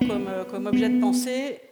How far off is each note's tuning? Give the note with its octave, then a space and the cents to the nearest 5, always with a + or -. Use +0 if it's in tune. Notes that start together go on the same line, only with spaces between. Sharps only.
B3 -10
B3 +10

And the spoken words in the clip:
comme, comme, objet de pensée